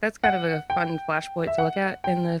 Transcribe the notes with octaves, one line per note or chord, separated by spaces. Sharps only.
F#5
G5
E5
F#5
G5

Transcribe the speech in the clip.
that's kind of a fun flashpoint to look at in the